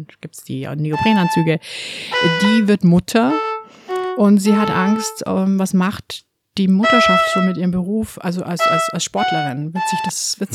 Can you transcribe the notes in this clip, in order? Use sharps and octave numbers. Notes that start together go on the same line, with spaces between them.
A5
B4
A4
F#4
A4
E5
E5
F#5
A5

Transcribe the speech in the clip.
gibt es die Neoprenanzüge. Die wird Mutter und sie hat Angst, ähm, was macht die Mutterschaft so mit ihrem Beruf, also als, als, als Sportlerin, wird sich das, wird